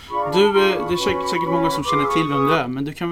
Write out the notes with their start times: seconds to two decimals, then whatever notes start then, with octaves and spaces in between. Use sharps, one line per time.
0.09 D4 F4 G#4 B5 C#6
0.25 A#5
0.31 A5 B5
0.53 D4 F4 G#4 A#5 C6
0.75 B5 C#6
0.97 C#4 F#4 B4
1.41 C#4 F#4 B4
1.85 F4 G#4 B4 C6 D6
2.03 E6
2.07 C#6 D#6
2.29 F4 G#4 B4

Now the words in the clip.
Du, eh, det är säkert, många som känner till vem du är, men du kan